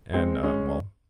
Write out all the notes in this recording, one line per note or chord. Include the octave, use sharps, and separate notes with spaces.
G#3 C4
G#3 C#4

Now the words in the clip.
And, um, well,